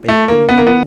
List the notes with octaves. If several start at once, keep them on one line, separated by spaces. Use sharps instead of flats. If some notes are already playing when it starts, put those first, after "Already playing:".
A3
A#3
B3
A#3
B3